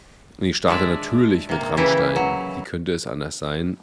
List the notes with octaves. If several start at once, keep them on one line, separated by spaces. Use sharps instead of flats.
G#3 D4 D5 E5
C3 A#3
C#3 E3 E4 G4
F#3